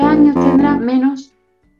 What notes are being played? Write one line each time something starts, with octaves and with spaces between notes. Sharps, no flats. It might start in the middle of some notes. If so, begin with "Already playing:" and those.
A#1
F2
F#1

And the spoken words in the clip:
años tendrá, menos.